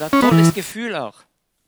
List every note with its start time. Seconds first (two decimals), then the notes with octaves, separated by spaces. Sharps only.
0.13 C#4
0.22 B3
0.32 E3